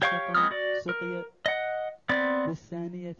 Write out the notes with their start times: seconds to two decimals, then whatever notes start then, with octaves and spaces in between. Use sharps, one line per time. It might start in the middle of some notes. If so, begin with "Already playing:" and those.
0.02 G4 C#5 F5 G5 C#6
0.35 G#3 B3 C4 D#6 F6
0.51 F#4 D5
0.89 A#4
1.46 D#5 F#5
2.09 B3 C4 D5